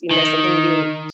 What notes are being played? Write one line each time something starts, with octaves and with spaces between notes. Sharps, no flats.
D#3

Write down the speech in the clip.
you know something you